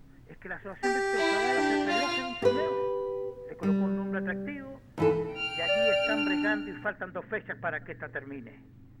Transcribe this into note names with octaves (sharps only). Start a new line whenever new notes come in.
G4
E4
D4
F4 F6
G4 B4
G3
D#2 E3 A4
G5 F6
D5
D4